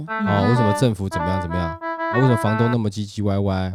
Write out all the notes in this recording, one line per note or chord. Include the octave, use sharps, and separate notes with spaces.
A3
A3
B3
D4
E4
D4
E4
E4
E4
F#4
D4
E4
A3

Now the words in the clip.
嗯哦，为什么嗯政府怎么样怎么样啊？为什么房东那么唧唧歪歪？